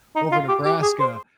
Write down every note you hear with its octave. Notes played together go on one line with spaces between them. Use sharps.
D#4
F4
G4
G4
G#4
C5